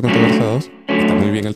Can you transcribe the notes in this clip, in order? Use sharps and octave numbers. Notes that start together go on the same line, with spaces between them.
F#2 D3 F#3 A3 C#4
F#2 D3 F#3 A3 C#4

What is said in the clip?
de Metaversados. Está muy bien el